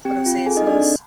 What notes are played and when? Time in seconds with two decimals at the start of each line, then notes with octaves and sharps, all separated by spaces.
0.05 C4 G4 G5
0.26 F4
0.46 G#4 A4 G#5
0.57 D#4 D#5
0.67 C4 D4 D5